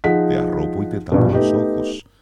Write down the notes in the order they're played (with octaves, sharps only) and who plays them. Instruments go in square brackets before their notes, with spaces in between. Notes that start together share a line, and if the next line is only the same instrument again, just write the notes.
[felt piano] F3 D#4 G#4 F#5 B6
A#1 G2 B2
A3 B3 D#4 G4